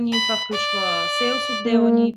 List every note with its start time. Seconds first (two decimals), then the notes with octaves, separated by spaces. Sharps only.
0.12 B5
0.52 D5
1.65 A#3